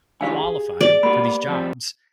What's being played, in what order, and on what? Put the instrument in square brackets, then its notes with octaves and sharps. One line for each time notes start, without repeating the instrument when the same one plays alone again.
[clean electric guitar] D3 E3 C#5 [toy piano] G4 F5 G#5
[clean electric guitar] G#4
[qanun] D5
[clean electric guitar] A#3 B4 [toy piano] G4 B5
[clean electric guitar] F3 G3 C4